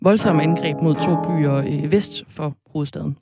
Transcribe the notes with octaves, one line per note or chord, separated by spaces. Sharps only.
C#3 E3 G#3
E2 D3 G#3 D4